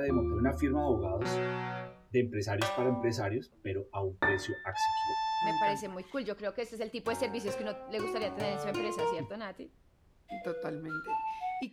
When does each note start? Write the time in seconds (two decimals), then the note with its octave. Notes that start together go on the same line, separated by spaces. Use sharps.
0.08 D#2 F4 D6
1.21 B2 F#3
2.61 G3
4.22 A6
4.75 A5
7.06 F#2
7.47 C4
7.99 F#4
8.22 F#2
8.40 D3
8.74 F4
8.99 A#4
10.29 F5
10.43 B4
10.89 F6
11.07 A5
11.40 F#5